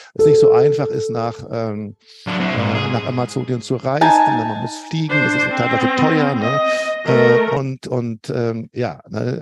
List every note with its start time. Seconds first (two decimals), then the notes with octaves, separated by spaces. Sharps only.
0.19 A4
2.27 F#3 D4
2.40 C4 E4
2.57 G#2
2.75 G#4
4.01 D#4 G#5 A5
5.09 D4 C5
5.50 C4
6.41 D#5
7.05 A3 A#4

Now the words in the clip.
Es nicht so einfach ist, nach, ähm, äh, nach Amazonien zu reisen. Man muss fliegen, das ist teilweise teuer. Ne? Äh, und und ähm, ja, ne?